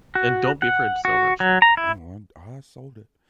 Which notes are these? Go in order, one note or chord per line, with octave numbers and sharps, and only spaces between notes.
F#4
F#5
F#4
F#3
A#5
E4